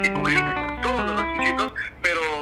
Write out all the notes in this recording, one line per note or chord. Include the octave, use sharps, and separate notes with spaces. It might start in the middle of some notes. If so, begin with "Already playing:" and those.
Already playing: G3
D3
F#4
D4
B3
G#3
E4
C4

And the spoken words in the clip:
que cubrir todos los requisitos, pero